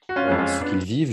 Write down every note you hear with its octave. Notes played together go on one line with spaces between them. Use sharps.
F#4
C#4 F4
F2 F3 G#3
C#4 F4
B3 D4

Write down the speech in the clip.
ce qu'ils vivent.